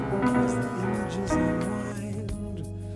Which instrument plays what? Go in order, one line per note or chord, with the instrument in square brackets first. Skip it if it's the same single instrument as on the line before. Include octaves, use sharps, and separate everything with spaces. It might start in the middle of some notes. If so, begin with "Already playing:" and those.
Already playing: [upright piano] C#2 C3 F3 G#3
[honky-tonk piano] G3
B3
[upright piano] B1 A#2 G3 A#3 [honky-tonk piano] B3
[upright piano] E2 B2 F#3
[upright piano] E2 B2 G#3 [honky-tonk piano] D#4